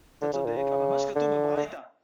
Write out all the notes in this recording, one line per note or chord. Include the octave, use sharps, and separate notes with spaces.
D3
C#3
A#2
C#3
D3
D3